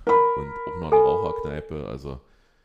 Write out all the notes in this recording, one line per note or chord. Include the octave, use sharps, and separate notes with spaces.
A#4 B5
A4 G#5